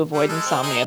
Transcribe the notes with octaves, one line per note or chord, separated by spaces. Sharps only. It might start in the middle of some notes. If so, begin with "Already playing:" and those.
G3
G#3 A4
C4
D#4 G#4 D#5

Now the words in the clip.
avoid insomnia